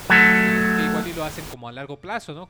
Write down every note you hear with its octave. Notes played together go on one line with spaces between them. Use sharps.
F#3 A3